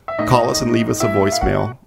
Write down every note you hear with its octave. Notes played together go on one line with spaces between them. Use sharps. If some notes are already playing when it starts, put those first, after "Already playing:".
E5
A2 D#4 D#5
A2
A2 E4 E5
F5
A3 F#4 F#5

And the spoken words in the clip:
call us and leave us a voicemail.